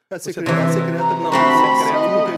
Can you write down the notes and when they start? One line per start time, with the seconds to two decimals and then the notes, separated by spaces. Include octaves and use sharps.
0.46 C3 E3
0.99 A#5
1.32 A3 C4 F#4 B5
1.92 D#5